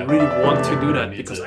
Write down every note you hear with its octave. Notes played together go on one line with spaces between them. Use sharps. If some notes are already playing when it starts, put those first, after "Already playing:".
E2 D5
E5
D5
C3 E3 A3 D5